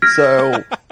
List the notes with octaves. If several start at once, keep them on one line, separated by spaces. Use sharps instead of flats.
F6 G#6 A#6 B6 D7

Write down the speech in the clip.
So